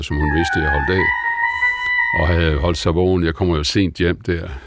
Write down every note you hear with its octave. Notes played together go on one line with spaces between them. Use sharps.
A#5
A5
G#5
G5
F#5
G#5
A5
A#5
B5
A#5
A#5
B5
B5
A#5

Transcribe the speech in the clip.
som hun vidste, jeg holdt af, og havde holdt sig vågen. Jeg kommer jo sent hjem der,